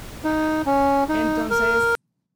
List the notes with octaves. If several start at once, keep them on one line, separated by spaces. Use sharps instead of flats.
D#4
C#4
D#4
A#4